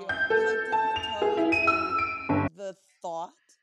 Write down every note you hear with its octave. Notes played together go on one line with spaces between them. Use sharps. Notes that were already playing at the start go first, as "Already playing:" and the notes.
G6
A4
A5
F7
G#4
E4
D#7
E6
D7
G1